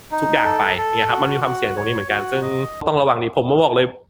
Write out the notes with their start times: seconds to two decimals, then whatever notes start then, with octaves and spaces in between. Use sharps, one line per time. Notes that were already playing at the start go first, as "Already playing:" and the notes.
0.11 D#4
0.44 A4
0.77 A4
1.10 F#4
1.44 F#4
1.76 C#5
2.09 F#4
2.42 D#5